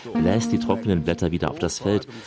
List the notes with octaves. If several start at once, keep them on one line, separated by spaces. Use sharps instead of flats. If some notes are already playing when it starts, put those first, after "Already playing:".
A#3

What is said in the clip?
bläst die trockenen Blätter wieder auf das Feld,